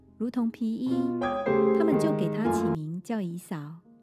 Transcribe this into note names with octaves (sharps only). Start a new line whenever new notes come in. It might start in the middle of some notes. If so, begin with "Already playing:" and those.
B2 F4
C#5 G5 D6 D#6 G#6
C#3 G3 A3 G4 C5 C7
D#3 G#3
F#2 A3 A#3 F4 G#5